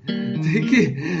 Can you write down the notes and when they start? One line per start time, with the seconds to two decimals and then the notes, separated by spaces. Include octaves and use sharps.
0.09 G3 A#3
0.35 D#3
0.63 A#3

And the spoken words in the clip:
Tem que.